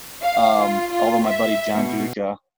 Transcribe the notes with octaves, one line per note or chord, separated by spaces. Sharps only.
F5
F4
F4
E5
B2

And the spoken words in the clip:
Um, although my buddy John Dudica,